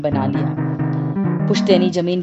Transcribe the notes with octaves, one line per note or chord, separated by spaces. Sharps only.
G#2 C3
C3 D#3
C3 D#3
C3 D#3
G3
D3 F3
D#3 G3
G3 A#3
G#3 C4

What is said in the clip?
बना लिया। पुश्तैनी ज़मीन